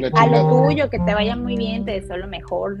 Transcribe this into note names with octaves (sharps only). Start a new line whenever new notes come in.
D#3
F3
G3
G3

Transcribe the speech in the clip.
La a lo tuyo, que te vaya muy bien, te deseo lo mejor.